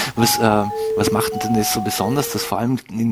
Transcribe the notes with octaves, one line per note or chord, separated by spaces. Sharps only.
G#5
A4
F#5
A#4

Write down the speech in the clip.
Was, äh, was macht denn das so besonders, dass vor allem